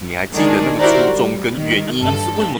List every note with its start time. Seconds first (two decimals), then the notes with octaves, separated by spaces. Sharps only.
0.34 D#3 G#3 D4 G#4
0.79 E4 F#4 G4 A#4 C5 D5
1.08 G3
1.56 D#3
2.00 G2 A4